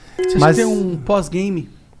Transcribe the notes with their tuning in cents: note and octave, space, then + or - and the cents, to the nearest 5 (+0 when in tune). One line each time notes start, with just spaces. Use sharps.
F#4 -10